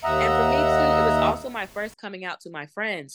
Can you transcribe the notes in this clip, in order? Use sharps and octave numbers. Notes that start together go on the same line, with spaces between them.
D#2 D#5 E5 F#5 A#5